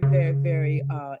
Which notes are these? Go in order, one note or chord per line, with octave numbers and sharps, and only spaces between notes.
C#3